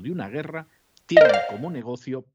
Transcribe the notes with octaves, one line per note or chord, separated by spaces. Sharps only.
A#4 C5 D5 D#5 F5